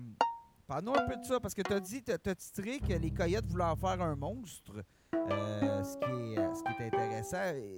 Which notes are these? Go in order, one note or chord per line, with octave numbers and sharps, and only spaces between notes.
A#5
B3 F5
F#3
C2 G#2
E4
D5
C#4
D5
E4
G5
G4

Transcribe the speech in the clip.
Parlons un peu de ça parce que tu as dit, tu as titré que les Coyotes voulaient en faire un monstre. Euh, ce, qui est, ce qui est intéressant.